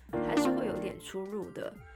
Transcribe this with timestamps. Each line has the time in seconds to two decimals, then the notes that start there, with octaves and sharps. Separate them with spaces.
0.13 D#3 A#3 D4 F4
0.37 D4
0.45 C4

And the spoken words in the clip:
还是会有点出入的。